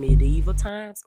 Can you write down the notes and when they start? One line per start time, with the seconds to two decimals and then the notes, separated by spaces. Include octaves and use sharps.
0.09 G1